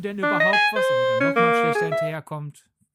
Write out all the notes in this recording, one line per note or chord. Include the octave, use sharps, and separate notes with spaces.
D4
D#5
G#5
C5
C#4
A#3
G#4
E5